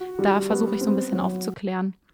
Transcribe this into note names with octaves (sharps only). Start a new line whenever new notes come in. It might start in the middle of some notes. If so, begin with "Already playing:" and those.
Already playing: F#4
G3
B3
C4
F#3